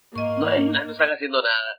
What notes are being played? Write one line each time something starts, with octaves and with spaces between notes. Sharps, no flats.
G#2 A#3 D#5 C#6